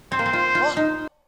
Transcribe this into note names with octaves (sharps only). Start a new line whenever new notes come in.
C4 C5
A#3
C4
F4
F4
D#4